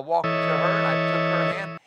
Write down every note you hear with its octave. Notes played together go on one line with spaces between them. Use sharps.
E3 A4 C#5 D#5 E5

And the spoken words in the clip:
walked to her and I took her hand